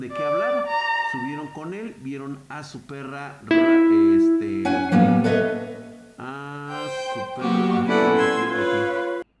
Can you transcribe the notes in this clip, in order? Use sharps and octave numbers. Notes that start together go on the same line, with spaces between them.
D5
A#5
E4
C#4 F#5 G#5
A2 G3 A#3 B3
A4 B4 C#5 D#5 E5
C5 G5 G6
F#3 A#3 B3 F#4 G4
B3 C#4 E4 A4 D5 F#5
C6 E6 G#6
F4 B4 C#5 F5